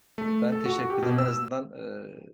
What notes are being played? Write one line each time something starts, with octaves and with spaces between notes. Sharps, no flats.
A3
A4
F#4
F#4
G4
B2
E6